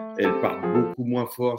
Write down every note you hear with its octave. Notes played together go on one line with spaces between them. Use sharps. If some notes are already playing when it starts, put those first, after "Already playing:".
Already playing: A3
C4 G4 A4
F3 G#4
A4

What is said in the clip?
Elles partent beaucoup moins fort.